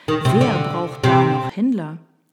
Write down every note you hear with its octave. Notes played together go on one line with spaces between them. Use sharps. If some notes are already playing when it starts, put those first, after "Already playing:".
D#3
C3
D3
C3